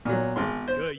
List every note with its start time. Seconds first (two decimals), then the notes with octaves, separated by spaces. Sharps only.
0.05 A#2 F#3 B3
0.36 G#1 G#3 C6
0.68 C5